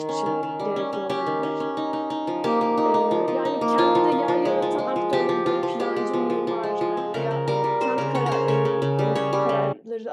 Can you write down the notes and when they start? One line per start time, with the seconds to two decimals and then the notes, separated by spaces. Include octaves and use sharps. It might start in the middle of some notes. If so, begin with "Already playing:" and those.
Already playing: D#3
0.09 C#4
0.26 D#3
0.43 D#3
0.60 G3
0.76 C#4
0.93 C#4
1.09 C#4 G4
1.26 D#3
1.43 C#4
1.60 C#4
1.77 D#4
1.93 D#4
2.10 D#4
2.27 F3
2.44 A#3 G4
2.61 A#3
2.78 D#4
2.94 D#4
3.11 F3
3.28 F3
3.45 D#4
3.61 A#3
3.78 F3 F4
3.95 F3
4.12 F3
4.28 F3
4.45 G#3
4.62 F3
4.78 G#3
4.96 F3
5.13 F3 G4
5.29 F3
5.46 F3 F4
5.63 F3
5.79 G#3 G4
5.96 G#3
6.13 F3
6.30 F3
6.47 F3
6.63 G#3
6.81 F3
6.97 C4
7.14 C#3 A#4
7.31 C#3
7.48 G3 A#4
7.64 G3
7.81 C4 C5
7.98 C#3 A#4
8.15 C#3 C#5
8.26 A#4
8.32 C#3 C5
8.48 C#3 C#5
8.65 C#3
8.82 C#3
8.99 G3
9.15 C#3 C#5
9.33 G3
9.49 C#3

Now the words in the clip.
için gerekli olabilir. Ee, yani kentte yer yaratan aktörleri böyle plancı, mimar e, veya kent karar, e, e, kararları